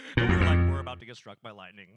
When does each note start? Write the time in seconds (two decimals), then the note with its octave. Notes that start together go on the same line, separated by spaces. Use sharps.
0.17 A#2
0.29 F2
0.41 F2